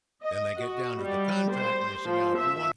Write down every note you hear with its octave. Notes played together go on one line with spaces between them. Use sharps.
D#5
F#4
G3
C5
F3
E5